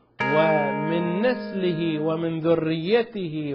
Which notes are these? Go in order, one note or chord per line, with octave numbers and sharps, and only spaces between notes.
G#3 G#4 A#4